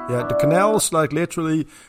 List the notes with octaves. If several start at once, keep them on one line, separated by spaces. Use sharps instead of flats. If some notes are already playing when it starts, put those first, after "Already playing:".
Already playing: B3 E4 F#4
D4